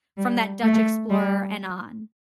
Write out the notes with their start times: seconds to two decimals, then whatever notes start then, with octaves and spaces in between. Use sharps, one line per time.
0.17 G3
0.64 A3
1.10 G3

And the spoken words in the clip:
from that Dutch explorer and on.